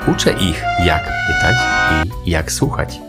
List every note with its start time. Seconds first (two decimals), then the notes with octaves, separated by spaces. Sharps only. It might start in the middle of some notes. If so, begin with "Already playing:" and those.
Already playing: C4 D#4 F#4
0.62 F5
1.08 F#5
1.55 C4 D#4 F#4